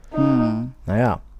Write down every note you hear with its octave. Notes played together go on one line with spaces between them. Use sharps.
D#4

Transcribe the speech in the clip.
Hm. Naja,